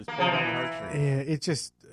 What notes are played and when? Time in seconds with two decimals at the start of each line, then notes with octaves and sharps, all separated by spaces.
0.08 A#3
0.20 F3
0.31 E3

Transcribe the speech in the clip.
It's pulling on the heartstrings. eh, it's just